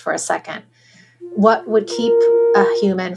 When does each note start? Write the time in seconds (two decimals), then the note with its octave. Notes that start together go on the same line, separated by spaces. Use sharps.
1.21 F4
1.91 A#4